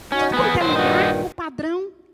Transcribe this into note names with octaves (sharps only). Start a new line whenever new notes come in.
C#4 D#4 F#4
G#2 F3 A3 B3 G#4
D#3 E3
G2 A#2 D#3 F#3 C5
D#4 F#4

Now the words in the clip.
tudo quanto é lugar, o padrão